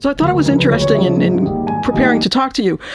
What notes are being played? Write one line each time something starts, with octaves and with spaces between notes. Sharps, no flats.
D2 A#4
A#4
C#3 F3 G#3 A#4
B4
D2 C#5
C#5
C#3 F3 G#3 E5
G#2
D#3 G3 A#3 D#4
G#2 G#5
D#3 G3 A#3 D#4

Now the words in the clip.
So I thought it was interesting in, in preparing to talk to you